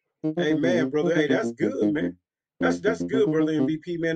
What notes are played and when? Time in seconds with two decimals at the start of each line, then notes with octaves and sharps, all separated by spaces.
0.24 D#3
0.37 F3
0.50 D#3
0.63 C3
0.71 A#2
0.78 C3
1.02 F3
1.15 D#3
1.29 C3
1.43 A#2
1.62 G#2
1.82 G#2
2.01 F2
2.60 F2
2.86 F2
3.00 F2
3.13 C3
3.27 D#3
3.39 D#3
3.59 C3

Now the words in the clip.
Amen, brother. Hey, that's good, man. That's that's good, brother MVP, man.